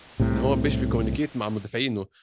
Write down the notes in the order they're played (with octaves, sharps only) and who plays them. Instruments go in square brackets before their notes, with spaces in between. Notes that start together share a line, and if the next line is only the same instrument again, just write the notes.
[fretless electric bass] C2 A2 C3